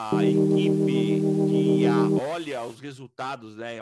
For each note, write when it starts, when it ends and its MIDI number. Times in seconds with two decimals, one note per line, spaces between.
0.12 2.19 51
0.12 2.19 55